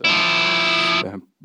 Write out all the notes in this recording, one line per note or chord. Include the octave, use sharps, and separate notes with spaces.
F3 E4